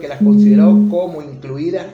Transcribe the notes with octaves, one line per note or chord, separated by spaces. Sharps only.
G#3